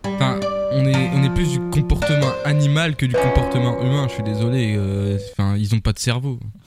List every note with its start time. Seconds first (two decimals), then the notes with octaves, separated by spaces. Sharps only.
0.04 G3
0.42 D5
0.94 F3
2.02 D4
2.22 C5
3.14 F#2 A#2 C#4 B4